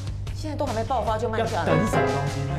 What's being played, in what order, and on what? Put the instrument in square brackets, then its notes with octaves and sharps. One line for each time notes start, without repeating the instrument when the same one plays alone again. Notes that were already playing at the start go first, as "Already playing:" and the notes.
[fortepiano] B3 C#5
C4 G#4 C5 E5 F5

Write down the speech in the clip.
现在都还没爆发就慢下来。要等什么东西呢？